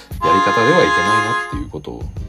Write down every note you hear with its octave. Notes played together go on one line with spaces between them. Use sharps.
F4 G#4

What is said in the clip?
やり方ではいけないなっていうことを